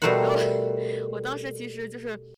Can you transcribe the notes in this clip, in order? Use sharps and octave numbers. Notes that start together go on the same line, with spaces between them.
B2 G3 A3 A#4 C5 F#5